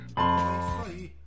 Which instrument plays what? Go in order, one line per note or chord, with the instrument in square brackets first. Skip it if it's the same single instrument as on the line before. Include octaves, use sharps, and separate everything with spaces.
[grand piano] F2 A5 C6 [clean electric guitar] B5